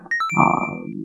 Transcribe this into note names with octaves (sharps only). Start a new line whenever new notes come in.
A#6
E6
D7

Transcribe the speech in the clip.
啊。